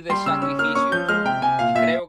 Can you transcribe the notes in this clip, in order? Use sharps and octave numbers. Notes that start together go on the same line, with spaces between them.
G3 C6
C#3 E6
C#4 E6
A#3 F6
C#4 C#6
F3 G6
G#3 F6
C3 G5
C3 G#5
A#2 F5
A#2 E5